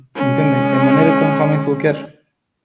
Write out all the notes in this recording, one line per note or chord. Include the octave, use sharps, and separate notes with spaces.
G#3 C#4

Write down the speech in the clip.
Entendem? É a maneira como realmente Ele quer